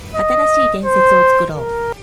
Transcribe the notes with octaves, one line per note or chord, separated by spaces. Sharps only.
D#5
C5
A#4